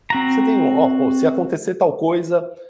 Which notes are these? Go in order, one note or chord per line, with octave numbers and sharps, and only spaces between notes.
C4 F#4 A#5